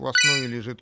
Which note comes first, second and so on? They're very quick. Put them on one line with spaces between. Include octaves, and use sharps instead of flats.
F#6 B6 D#7 D7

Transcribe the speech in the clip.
в основе лежит